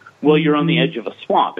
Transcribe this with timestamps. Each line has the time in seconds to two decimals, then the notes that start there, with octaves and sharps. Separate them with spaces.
0.26 E3
0.60 E3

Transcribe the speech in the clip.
well, you're on the edge of a swamp.